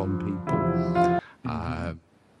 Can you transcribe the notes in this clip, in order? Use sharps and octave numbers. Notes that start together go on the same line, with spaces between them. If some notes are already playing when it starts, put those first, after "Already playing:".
Already playing: G2 D3 F3
E2 C3 F3 E4
F4